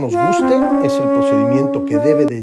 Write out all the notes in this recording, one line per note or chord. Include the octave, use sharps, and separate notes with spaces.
F4
C4
D4
C#4
D4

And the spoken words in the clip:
nos guste, es el procedimiento que debe de